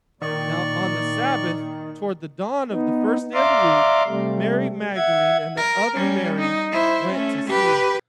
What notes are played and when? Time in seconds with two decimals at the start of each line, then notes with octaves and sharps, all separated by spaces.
0.22 A#2 D#3 D5 C#6
2.72 B3 D#4
3.34 D5 E5 F5 A#5 C6 D6
4.07 C3 G3 A3
4.96 E5 F#5 G#6
5.57 A#4
5.95 G3 C#4
6.39 D#4
6.72 E4 C5
7.12 A3 C#4
7.48 G4 B4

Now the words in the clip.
Now on the Sabbath, toward the dawn of the first day of the week, Mary Magdalene and the other Mary went to see